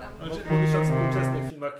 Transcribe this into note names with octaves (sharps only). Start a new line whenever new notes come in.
D#3
C3